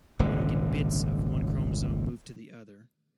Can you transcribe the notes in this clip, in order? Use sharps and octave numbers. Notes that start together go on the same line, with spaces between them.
D#1 G#1 C#2 D3